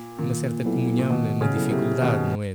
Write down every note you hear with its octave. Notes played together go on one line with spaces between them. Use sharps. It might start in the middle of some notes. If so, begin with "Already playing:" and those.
Already playing: A#2
A#2 D#3
F#3 B3 E4 A4
A#2
B2 D#3
C#3
F#3 B3 E4 A4
C3
B2 D#3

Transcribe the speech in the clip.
uma certa comunhão na, na dificuldade, não é?